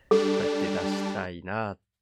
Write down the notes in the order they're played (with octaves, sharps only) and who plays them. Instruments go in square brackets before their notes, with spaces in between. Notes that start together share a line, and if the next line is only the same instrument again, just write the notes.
[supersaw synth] G3 D4 [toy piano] A4